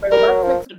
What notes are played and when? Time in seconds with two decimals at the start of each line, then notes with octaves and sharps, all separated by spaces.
0.12 G3 A#4
0.27 F#3
0.43 F3